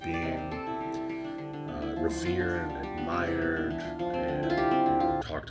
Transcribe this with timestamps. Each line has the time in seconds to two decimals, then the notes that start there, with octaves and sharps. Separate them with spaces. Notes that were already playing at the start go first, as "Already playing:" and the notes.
Already playing: G3 G5
0.09 B3 D5
0.22 C3
0.37 C3
0.51 C4 A4
0.66 E4
0.80 G3
0.95 G3
1.09 G3
1.24 D4
1.38 D3
1.53 D3
1.68 B3
1.82 E4
1.96 F3
2.11 F3
2.25 B3 F4
2.40 D4
2.55 G3
2.70 G3
2.83 G3
2.98 B3
3.12 C3
3.26 E4
3.41 B3
3.56 D4
3.70 E3
3.84 F4
3.99 F3
4.14 C4
4.28 D3
4.43 E4
4.50 F4
4.57 G3 G4
4.71 C4
4.86 D3
5.00 F4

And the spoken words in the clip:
being uh, revered and admired, and you know, talked